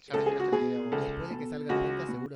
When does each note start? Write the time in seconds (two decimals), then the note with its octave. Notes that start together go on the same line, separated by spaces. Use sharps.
0.14 C#2 A4
0.26 G#4
0.40 F#4
0.52 B2 G#4
0.92 C#2 A4
1.31 B2
1.69 C#2 F#4
2.09 B2